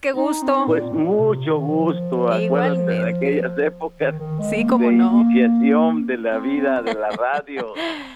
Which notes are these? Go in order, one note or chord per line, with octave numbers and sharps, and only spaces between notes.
D#4
C4
A#2
A#2
C3
D#3
F3
D#3
D#3
G#3
A#3
C4
C4